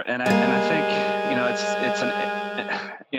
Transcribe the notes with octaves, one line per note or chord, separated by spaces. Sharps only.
G3 G#3 A#3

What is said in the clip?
and i and i think you know it's it's an you